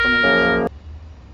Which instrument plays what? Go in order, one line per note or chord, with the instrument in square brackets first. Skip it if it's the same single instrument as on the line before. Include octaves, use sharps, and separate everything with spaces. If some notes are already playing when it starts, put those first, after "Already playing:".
Already playing: [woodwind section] A#4
F#2 C#3 F3 A#3